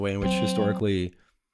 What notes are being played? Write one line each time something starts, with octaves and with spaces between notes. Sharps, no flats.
F#3 C4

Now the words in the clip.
way in which historically,